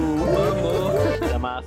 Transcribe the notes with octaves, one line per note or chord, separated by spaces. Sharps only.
C5
D3 G3 D5
D5
D3 C5